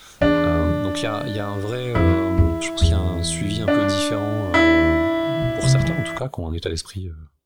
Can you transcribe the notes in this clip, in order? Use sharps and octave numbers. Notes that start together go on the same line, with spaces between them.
E2 D4
F2 E4
E2
E2
D4
E4
B2
C3
F3
E3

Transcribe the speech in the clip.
donc il y a, y a, un vrai, je pense qu'il y a un suivi un peu différent pour certains, en tout cas, qui ont un état d'esprit